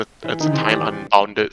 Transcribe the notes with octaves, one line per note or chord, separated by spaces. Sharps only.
E3
D#3 D#4
C4 G#4
G4 D5